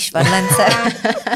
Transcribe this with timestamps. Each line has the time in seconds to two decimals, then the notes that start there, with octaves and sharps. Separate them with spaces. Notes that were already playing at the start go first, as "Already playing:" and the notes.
0.23 B4
0.52 A3 B4 D5 D6
0.66 A#3 C5